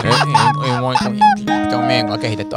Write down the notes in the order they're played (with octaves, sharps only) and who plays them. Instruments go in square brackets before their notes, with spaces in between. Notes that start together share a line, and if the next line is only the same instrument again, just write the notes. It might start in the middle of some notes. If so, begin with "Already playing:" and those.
[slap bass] D3 [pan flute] C#6
[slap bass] G#3
[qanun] D#4 [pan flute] F#5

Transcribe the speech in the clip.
ei, ei, ei, kun pitää meidän kanssa kehitetty.